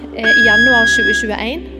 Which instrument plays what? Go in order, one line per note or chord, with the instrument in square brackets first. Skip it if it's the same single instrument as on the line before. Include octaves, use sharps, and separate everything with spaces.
[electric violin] G#6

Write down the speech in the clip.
i januar 2021.